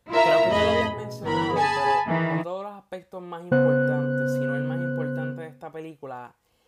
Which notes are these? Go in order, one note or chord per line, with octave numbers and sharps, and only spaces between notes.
E4 F4 A#4 E5 A#5
A1 F2 G#4 D#5 B5
B2
G1 E3 A#4 B5
G#4 G#5 A5 B5
D#3 E3
C#3 B3 C5 F#6